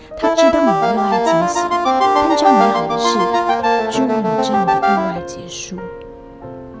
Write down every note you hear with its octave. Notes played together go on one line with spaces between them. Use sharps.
E4 A4
E4 E5
E4
G4
A#3 F5
G4
A#3 A5
E4 A#5
F4
F4 A#5
F4 C6
C4 D6
G4 C6
D4 C6
D4 A#5
G4 G5
A#3 F5
A#3 C6
A#3 D6
F4 C6
A#3 C6
F4 A#5
A#3 G5
A#3 A5
A3
A3
A3
A3
C4
G4
G4 A5
G4 F5
E4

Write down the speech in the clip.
他知道你热爱惊喜，但这样美好的事，居然以这样的意外结束。